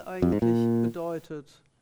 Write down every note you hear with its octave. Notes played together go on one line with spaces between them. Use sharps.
F2
G#2
A#2